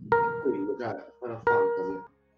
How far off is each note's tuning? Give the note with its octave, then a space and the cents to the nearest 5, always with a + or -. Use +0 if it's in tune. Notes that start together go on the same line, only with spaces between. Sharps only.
A#4 +0
A#4 +20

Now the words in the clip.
è quello, cioè, è Final Fantasy.